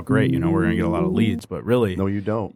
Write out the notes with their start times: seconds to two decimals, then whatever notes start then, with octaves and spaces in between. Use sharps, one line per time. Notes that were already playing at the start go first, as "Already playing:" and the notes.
0.09 C3
0.27 E3
0.44 E3
0.62 A3
0.79 E3
0.97 F#3
1.14 A#3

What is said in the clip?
great. You know, we're going to get a lot of leads, but really, no, you don't.